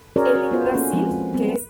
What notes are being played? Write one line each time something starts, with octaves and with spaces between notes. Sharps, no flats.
C#4 F#4 G#4 A#4 C#5 D5
F#4
B3 F4 C5
A#3 C#4 A4
F3 G#3 C4
G3 B3 C4